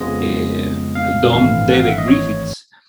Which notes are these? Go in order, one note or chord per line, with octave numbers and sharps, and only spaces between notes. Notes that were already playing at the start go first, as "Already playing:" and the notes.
Already playing: F2 C#3 F3 G#3 B3 D#5
F5
G#1 G2 E3 A3 C4 F5
F#5
F5
E5
D#5
C#5